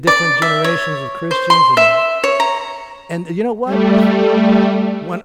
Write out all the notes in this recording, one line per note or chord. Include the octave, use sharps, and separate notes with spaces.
D5
E5
C#5
C5
C6
E5
C#5
A#5
G3 A3